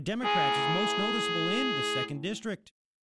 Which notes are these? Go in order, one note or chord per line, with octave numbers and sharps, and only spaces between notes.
A2 G#4 G#5